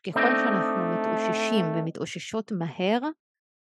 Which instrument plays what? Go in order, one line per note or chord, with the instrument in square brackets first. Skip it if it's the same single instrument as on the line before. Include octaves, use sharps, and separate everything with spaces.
[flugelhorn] A3 [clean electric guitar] C4 D4 D#4